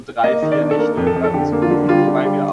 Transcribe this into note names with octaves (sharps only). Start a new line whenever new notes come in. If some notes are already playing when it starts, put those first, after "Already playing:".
A#3 D#5
D#3
D5
D4
A4
A#3 A#4
F2
A4
F2
A4
D3 G4
A#3
F4
D3
G3 F4
D3
G3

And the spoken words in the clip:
drei, vier Nächte bei uns buchen, wobei wir